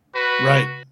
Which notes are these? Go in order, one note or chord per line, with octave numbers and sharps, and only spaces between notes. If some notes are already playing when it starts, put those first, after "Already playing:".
F#4 B4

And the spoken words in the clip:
Right.